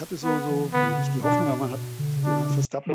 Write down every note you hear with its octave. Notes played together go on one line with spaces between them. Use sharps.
B3
E3
D3 B3
D3
C#3
B2 D4
B2
B2
D3
C#3
D3 D4
C#3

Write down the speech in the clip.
hatte so, so, nicht die Hoffnung, aber man hat, der Verstappen